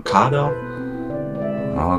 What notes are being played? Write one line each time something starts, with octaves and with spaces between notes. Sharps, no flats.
B4
E4 A4
B2
C5
B2 B4
B3
C4
E4
D3 D5
G#3
D5
G#3 E5
C3 D5